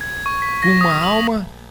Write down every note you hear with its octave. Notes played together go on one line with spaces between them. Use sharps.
G#6
C#6
B6
A#6
D#6
F#7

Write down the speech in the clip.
com uma alma